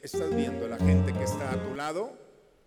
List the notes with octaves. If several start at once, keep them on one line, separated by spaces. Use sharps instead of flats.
G4
A#3
C#4
F#2
D3
G#2
D3
G#3